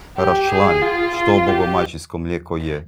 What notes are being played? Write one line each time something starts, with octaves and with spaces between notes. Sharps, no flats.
G4
G#4
F4
F4
G4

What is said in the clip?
raščlaniti što bogomajčinsko mlijeko je.